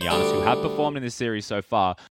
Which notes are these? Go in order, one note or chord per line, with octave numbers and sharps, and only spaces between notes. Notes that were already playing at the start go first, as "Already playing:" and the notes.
C5
D2 D3 G3 D5